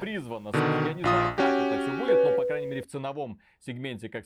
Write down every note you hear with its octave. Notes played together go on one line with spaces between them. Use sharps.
B2 D3 D#3
A#1 F4 D#6
C#4 F#4 G4
B4